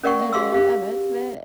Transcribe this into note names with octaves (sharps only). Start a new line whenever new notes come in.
C#4 A#4 D5 F#5 G5 C#6
F#4 G#4 F5 C6 E6
G4 F5